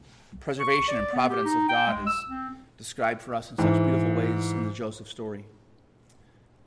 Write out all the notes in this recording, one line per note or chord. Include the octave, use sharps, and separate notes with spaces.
C#6
D5
B3
G4
D#4
G5
G#3
E6
C4
G#2 E3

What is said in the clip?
preservation and providence of God, is described for us in such beautiful ways in the Joseph story.